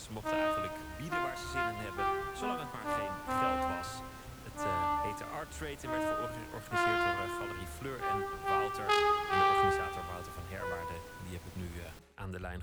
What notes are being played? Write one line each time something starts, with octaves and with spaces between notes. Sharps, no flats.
D#4
F4
F4
G4
B3
D4
C4
D4
D#4
F4
G4
G4
G#4
G4
B4